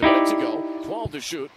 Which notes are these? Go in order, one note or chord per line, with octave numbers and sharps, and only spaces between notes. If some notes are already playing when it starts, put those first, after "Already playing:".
D#4 E4 G4 D5